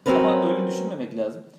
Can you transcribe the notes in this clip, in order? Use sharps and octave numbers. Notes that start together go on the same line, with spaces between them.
F#3 G3 C4 C#4 A#4 B4